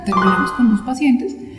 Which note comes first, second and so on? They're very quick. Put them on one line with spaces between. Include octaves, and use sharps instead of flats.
D6 C6 F#6 D#6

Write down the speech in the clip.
Terminamos con unos pacientes